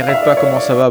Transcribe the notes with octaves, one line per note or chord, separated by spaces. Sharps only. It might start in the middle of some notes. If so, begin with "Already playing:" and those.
Already playing: F5
E5
D5
C#5
D5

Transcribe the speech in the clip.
arrêtent pas, comment ça va?